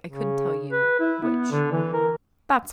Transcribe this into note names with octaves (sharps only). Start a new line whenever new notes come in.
C#3
B4
E4
B3
D3
E3
A#4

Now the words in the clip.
I couldn't tell you which. That's